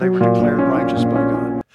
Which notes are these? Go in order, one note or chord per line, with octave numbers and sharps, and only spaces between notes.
F#3
A#2
A#1
C#4
C#4
A#1
C#4
C#4